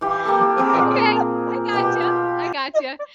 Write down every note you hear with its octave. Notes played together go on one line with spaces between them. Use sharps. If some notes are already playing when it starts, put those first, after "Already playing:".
E3 G4 F5
A#3 G4 A4
C4 G#4 A#4
A#2
B2 G4
F4